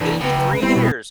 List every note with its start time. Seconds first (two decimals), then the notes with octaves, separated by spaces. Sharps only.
0.01 E3 D4
0.21 C#3 B4 G5
0.63 G3 B3 C4 E4
0.77 B2